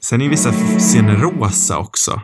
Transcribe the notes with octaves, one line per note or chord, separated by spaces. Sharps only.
D#3 F#3 A3 E4